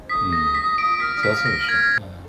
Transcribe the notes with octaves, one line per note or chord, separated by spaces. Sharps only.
D#6 B6
A#6
B6
D7
F6 B6
B6
A#6
G#6